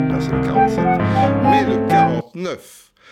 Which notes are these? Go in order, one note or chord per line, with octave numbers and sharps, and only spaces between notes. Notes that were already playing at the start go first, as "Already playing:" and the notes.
Already playing: C3 D#3
C2
C2
A3 G5
F3
F#5
G#2
G5
C#4
C4 G#5
A3
E3 G5